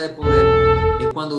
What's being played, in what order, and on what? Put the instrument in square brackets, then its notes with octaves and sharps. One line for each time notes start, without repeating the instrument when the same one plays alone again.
[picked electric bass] E1 B1 C#4 [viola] A4